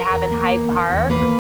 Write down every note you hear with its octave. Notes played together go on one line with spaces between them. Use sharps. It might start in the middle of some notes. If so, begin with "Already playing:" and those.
Already playing: A#4
E2
A#3
E2
D#3
E2
A#3 B4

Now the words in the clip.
have in Hyde Park